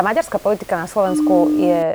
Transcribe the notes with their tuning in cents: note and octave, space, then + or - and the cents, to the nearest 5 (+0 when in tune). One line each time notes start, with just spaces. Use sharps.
D#4 -45